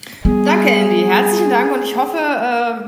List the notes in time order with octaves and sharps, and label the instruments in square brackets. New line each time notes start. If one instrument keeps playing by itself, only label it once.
[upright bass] G3 B3 [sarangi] G#4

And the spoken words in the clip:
Danke, Andy. Herzlichen Dank und ich hoffe, äh,